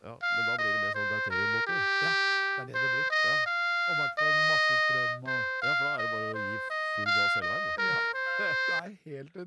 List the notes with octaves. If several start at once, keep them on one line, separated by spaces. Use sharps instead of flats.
F5
D#5
C5
A#4
G4
C5
D#5
F5
D#5
C5
F5
D#5
C5
D#5
F5
D#5
A#4
C5